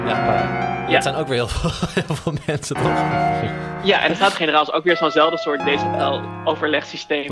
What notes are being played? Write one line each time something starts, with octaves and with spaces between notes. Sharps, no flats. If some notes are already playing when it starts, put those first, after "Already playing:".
Already playing: C2 A#2 F#3
F#5
F5
F5
F#5
G5
D#2 D#3 F#3 F#5
F5
F#5
F5
E5
E5
G#2 F3 G#5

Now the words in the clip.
Ja. oh ja. Dat Ja. zijn ook weer heel veel, heel veel mensen, toch? Ja, en de Staten-Generaal is ook weer zo'nzelfde soort decentraal overlegsysteem.